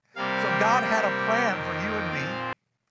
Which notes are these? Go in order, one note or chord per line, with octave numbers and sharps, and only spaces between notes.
C3 G3 A#3 F5
G5
C3 G3 A#3
F2 D#3 A#3
A#2 F3 C4 F5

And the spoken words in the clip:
So God had a plan for you and me